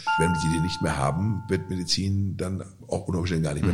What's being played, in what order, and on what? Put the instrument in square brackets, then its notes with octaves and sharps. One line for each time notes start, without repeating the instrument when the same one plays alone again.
[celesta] A5 F6 F7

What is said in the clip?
Wenn sie die nicht mehr haben, wird Medizin dann auch unter Umständen gar nicht mehr